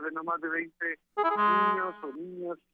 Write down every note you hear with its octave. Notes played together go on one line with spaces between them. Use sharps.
G#4
E4
G#4
G#3